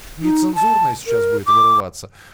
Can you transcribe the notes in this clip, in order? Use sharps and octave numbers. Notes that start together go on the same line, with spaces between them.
D#4
A5
A#4
D6